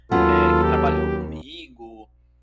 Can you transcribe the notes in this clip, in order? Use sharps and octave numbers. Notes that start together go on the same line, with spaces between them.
D#2 F#3 B3 C#4 F4 A4
G4